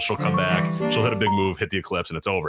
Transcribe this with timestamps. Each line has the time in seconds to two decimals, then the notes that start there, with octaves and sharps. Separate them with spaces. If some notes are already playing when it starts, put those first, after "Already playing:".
Already playing: F5
0.18 D3 F3
0.34 C#6
0.49 E3 G3
0.80 A#3 D4 G4
1.27 A#5